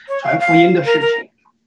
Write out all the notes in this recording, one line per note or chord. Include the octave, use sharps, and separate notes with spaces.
C#5
F5
F5
A#4
A#4